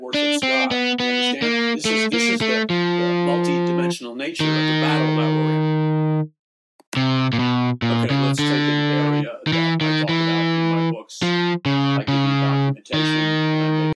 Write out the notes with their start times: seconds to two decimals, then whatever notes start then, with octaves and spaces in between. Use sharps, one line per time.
0.14 D4
0.43 C4
0.71 B3
1.00 B3
1.42 A#3
1.85 A3
2.13 A#3
2.41 A3
2.70 F3
4.40 D#3
6.96 C3
7.33 A#2
7.39 B2
7.82 A#2
8.10 C#3
8.39 D3
9.47 D#3
9.53 E3
9.81 D#3
10.09 E3
11.22 F3
11.66 C#3
12.08 C#3
12.94 D#3